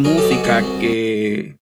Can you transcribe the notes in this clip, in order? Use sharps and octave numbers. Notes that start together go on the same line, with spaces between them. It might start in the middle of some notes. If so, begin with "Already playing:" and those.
F#3 G#4 A#4
G4 A4
B2
F#4 G#4
C2 F#4 G#4
C2